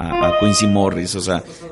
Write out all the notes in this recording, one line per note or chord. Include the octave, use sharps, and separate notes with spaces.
F4
D#5
D#5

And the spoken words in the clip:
Quincy Morris, o sea,